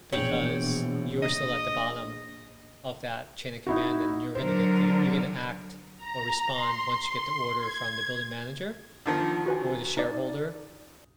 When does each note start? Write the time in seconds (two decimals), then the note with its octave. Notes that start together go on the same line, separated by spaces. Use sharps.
0.13 A#1 B2 E3 C#5 G5 F7 F#7
1.23 D#5
3.67 D#4 E4 F#4
4.35 D3 F#3 A#4 C5
5.97 A#5
6.52 C6
7.58 G#6
9.06 D3 D#3 F3
9.46 F#4 B4 G#5
9.97 D#4 D5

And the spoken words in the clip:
because you're still at the bottom of that chain of command, and you're gonna get the you're gonna act or respond once you get the order from the building manager or the shareholder,